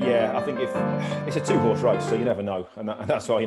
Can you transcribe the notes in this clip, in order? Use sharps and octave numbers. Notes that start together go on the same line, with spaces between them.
A2 G3 A#3 D5
D#5
D5
C5
G2 D3 F3 A#3 D5
D5
D5
C5
G2 D3 F3 A#3 A4
F4
G4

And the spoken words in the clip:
Yeah, I think if it's a two horse race, so you never know, and, that, and that's why you